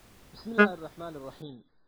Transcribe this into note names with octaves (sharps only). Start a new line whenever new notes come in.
G#3